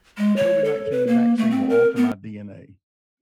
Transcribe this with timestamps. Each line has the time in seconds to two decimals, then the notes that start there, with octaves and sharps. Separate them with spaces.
0.18 G#3
0.36 C#5
0.65 A4
0.91 B4
1.07 A#3
1.38 A3
1.51 C4
1.70 A#4
1.96 B3